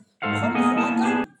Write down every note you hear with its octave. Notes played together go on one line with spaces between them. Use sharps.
G#2 G3 A4 C5 F5 F#5
D#3 A#3
B3 G#4 A#4 D#5 F#5 G#5
A#3 E4 A#4 A5
B3 D4 G4 G#4